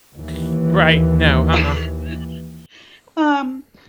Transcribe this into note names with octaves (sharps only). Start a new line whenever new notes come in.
D#2 E3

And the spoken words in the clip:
Right no uh-uh Um,